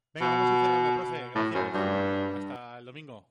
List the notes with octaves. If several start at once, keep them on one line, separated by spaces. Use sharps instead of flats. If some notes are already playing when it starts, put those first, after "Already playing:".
B2
A2
F#2
G2